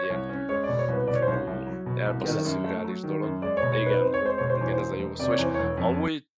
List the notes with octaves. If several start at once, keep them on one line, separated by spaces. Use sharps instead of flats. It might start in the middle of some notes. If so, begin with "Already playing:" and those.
Already playing: C#5
C2
C#4
G#3 C#5
D5
B2
C#5
C2 B4
B2 D5
C#5
C5
C2 C#5
C2
F#3
B2
C2
D#3
F#2
A3
F#3
D#3
F#2
G#3 D5
C#5
B2
C#5
D#4 B4
C4 C5
C#5
G#3 C5
B2 C#5
C5
E2 C#5
C5
E1
E1
C3 D5
C#5
E2 C5
E1 C#5
F2